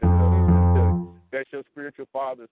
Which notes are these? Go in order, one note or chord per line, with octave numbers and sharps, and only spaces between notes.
F2
F2